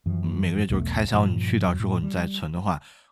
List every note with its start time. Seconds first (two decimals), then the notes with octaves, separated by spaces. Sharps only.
0.06 F#2 E3 F3
0.70 B1 E2 A3 B3
1.14 G2 A#2 F3 A#3
1.64 F2 F#3
1.80 A2
2.03 G3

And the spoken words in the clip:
每个月就是开销，你去掉之后，你再存的话，